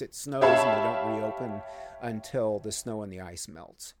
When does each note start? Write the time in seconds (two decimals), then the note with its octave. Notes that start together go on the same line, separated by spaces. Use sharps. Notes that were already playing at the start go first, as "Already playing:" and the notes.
0.41 G4 C#5 E5 F5 A5 B5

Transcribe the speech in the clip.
It snows and they don't reopen until the snow and the ice melts.